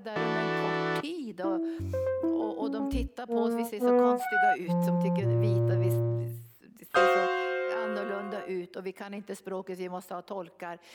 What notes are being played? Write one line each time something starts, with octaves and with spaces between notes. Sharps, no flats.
E3 D4 F#4 A4
E4
F#2
C5
C5
E4
B4
C#4
C#4
A#1
A#3
B3
F#5
F3
A#2
F#4 C5 F5 D#6 G6